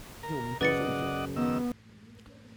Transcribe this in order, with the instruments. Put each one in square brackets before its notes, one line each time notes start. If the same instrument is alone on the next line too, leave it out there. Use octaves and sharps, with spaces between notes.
[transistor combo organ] A#4
[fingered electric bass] F#2 C#3 [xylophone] B4 A6 C#7 [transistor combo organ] D5 D#5 F#5
[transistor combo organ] D#3 E6 [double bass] B3